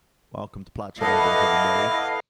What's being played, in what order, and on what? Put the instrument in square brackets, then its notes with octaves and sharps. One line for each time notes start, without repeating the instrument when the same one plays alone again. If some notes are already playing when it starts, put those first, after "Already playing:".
[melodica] E4 D6 [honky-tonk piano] A4 B4 F#5 [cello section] D#5 [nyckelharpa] F5